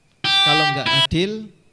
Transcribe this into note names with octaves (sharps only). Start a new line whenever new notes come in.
G4
E4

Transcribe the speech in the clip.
Kalau enggak adil,